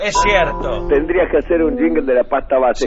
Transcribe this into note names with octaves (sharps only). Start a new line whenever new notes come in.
D1 F3 F4 G4 B5
D#1
B3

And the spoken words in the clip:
Es cierto. Tendrías que hacer un jingle de la pasta base.